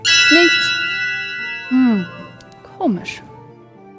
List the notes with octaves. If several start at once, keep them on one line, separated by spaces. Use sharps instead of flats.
F6 F#6 G#6 B6 E7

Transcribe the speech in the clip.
Nichts. Hm, komisch.